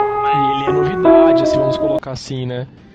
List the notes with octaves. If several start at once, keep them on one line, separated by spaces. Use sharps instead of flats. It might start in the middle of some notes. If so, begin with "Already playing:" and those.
Already playing: G#4
F#4
E4
D#4
D#4